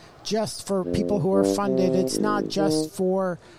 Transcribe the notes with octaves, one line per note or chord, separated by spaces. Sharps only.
F2
G2
C3
G#1
D#3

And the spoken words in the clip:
just for people who are funded. It's not just for